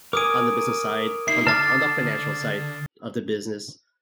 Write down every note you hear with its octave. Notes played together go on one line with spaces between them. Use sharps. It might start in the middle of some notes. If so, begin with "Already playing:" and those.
A#4 G#5 D6 D#6 D7
D#4 E5 C7
D3 A5 D6 F6 A6